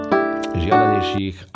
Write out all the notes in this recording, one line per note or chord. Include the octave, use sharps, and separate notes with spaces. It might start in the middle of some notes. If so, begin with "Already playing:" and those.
Already playing: A3 D4
E4 G4
D4 F#4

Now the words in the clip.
žiadanejších,